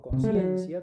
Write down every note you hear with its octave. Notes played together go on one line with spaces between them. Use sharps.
C3
A3
F#3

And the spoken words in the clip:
conciencia,